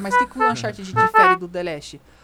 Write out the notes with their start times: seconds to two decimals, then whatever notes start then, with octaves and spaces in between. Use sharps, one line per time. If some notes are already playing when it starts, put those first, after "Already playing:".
0.12 B4
0.40 A4
0.97 A4
1.15 A4
1.24 F#4